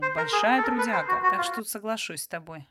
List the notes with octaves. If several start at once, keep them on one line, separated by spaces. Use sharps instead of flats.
C5
A#4
G#4
A4
A#4
B4
C5
F#4
F#4
F4